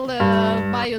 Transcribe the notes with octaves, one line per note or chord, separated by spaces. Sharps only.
G2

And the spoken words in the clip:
uh, Baio